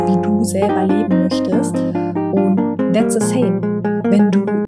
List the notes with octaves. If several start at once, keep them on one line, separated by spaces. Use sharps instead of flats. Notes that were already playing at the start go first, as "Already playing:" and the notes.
Already playing: G2 F3 F4 G#4
G#4
D#4 G4
D4 F4
C4 D#4
C4 D#4
G#2 F3 A#3 D4
C4 D#4
D4 F4
D#4 G4
D4 F4
A#3 D4
G#3 C4
G3 A#3
A#2 F3 G#3
G3
G#3
G#3
A#3
G#3
G3
G#3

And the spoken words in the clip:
wie du selber leben möchtest. Und that's the same. Wenn du